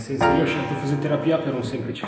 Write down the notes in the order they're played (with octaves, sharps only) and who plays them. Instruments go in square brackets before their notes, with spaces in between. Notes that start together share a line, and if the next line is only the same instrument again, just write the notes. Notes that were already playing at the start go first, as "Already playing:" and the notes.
[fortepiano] F2 D5 F5 A#5 F6